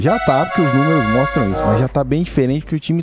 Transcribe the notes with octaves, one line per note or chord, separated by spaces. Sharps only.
E5 F#5
C#5 F5
B2 D#3 F#3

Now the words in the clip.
Já tá, porque os números mostram isso, mas já tá bem diferente porque o time